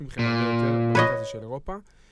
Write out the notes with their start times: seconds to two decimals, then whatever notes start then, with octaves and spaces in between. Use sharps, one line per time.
0.19 A#2
0.95 B4 C#5 D#5